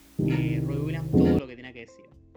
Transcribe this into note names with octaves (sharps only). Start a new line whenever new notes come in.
C2 C3 D#3
F2 D3 F3 G#3 B3